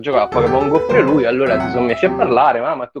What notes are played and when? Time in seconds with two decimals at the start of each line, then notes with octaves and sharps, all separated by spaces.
0.12 F#4
0.31 E1 E2 D3 F#3 A4
0.46 G4
0.61 A4
0.75 B4
0.89 E1 E2 D3 F#3 C5
1.08 B4
1.46 E2 C3 F#3 E5
1.60 F#5
1.74 E5
1.89 E5
2.03 E2 C3 F#3 G4
2.23 F#4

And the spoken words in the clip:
giocava a Pokémon Go pure lui, allora si sono messi a parlare, ma, ma tu